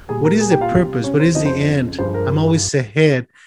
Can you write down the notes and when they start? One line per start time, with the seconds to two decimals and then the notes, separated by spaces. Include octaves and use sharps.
0.08 A#2 G3 G#4 G#5
0.25 A#4 A#5
0.40 G#4 G#5
0.51 G4 G5
0.61 F4 F5
0.71 C3 G3
1.04 C#4 C#5
1.20 C5
1.35 F2 C#3 F3 D#4 D#5
1.46 C5
1.99 G2 F3 G#3 C5
2.14 A#4